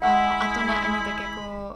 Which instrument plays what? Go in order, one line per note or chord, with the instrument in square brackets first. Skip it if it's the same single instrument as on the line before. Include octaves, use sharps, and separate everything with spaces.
[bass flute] G#3 [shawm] E4 [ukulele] F#5 [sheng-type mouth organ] B5